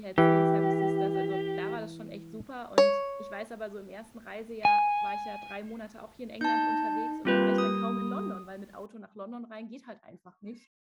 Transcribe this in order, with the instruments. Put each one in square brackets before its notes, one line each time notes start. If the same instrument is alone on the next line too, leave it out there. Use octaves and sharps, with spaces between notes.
[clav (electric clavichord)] E3 [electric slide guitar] G4
[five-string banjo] C#5
[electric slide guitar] G#5
[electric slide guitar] D#4 [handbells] A5 G6
[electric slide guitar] G3 A#3 G4 [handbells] C4 F4 B4
[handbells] D#6